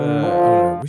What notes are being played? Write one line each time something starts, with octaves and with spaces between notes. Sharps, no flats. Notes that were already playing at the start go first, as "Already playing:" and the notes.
Already playing: D3
F3